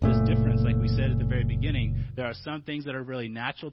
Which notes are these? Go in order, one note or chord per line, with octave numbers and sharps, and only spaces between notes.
F#1 A#2 A3